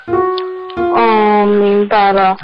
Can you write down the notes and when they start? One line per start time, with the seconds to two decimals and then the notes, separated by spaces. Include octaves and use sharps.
0.08 F4
0.13 F#4
0.77 F4